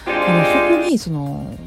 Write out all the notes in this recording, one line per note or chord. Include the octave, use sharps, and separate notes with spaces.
G#3 C4 D4 D#4 F4 G4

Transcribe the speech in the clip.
あのそこにその